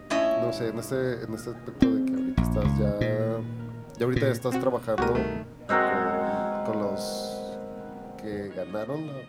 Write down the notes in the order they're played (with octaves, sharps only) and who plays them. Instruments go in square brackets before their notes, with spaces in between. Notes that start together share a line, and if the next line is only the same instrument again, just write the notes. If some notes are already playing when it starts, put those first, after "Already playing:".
[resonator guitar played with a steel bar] A3 C#4 E4 C#5 D#5
[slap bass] C4
A#1
C#2
A#2
A#2
[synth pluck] C4 F#4
[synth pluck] C#2 B2 D#7 [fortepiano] G#3 [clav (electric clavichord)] F#4 G4 A#4
[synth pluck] C2 [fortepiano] D#3 A3
[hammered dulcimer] G#3 C4 F#4 A#4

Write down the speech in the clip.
no sé, en este, en este aspecto de que ahorita estás ya, ya ahorita ya estás trabajando con, con los que ganaron la,